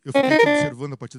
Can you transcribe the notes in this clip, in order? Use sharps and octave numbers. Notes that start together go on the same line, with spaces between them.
C#4
C4
D#4
A#4
D4